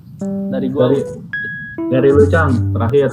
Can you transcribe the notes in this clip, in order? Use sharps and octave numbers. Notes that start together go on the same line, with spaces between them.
G3
B4
G#6
E4
F#2
G2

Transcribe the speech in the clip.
dari gue Dari dari lu Cang, terakhir.